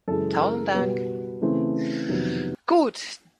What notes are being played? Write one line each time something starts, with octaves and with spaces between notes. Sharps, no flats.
F#2 C#3 E3 G#3 A4
A#4
B2 G3 B3 B4
C#3 E3 A3 C4
F2 C3 D#3 F#3 B3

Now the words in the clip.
Tausend Dank. Gut,